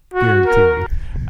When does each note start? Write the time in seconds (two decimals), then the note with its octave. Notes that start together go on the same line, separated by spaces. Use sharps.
0.14 F#4
0.46 A#4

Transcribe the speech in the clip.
Guarantee you.